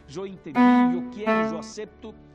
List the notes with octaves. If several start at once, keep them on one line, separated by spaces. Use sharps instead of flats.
B3
A3